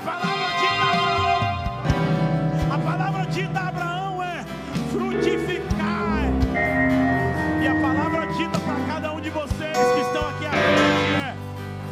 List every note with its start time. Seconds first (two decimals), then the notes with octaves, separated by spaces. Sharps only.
0.17 G4 F5 C6 D#6
1.85 D#3 E3 G3 B3 C#4
4.70 A#3 C#4
5.12 E4 F4 G4 G#4 A#4
5.68 G#3
6.07 C2
6.55 C3 C4 D#5 F5
7.06 F2 A2 C3 F#3
7.33 G2 D#3 F3 D#4
7.97 G3 E4
8.67 C4 B4 G5
9.74 F#4 B4 F#5
10.53 D2 G2 F3
10.77 A4 C5 G#5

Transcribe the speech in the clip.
palavra dita a Abraão, a palavra dita a Abraão é frutificar. E a palavra dita para cada um de vocês que estão aqui à frente é: